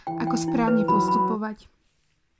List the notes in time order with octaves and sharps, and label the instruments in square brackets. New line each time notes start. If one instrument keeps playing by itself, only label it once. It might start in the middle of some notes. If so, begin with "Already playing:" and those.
[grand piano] E3 [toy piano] G5
[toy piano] G5
E4
B4
[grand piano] F#3 [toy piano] B5
[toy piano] B5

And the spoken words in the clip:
ako správne postupovať.